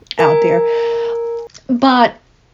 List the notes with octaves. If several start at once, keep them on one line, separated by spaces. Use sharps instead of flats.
A#4 G#5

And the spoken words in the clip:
out there, but